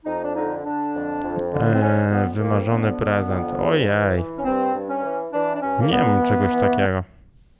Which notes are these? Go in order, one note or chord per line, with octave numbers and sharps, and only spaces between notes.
F2 D#4
D4
D3 D#4
D3 D4
F2
F2
D3
C4
D3 C#4
F2 B3
F2 A#3
D3 B3
D3
F2
G2
E3
E3
C#4
G2 C4
G2
C#4
E3
E3 D4
D4
G2 C#4
A#3
G2 B3
E3
E3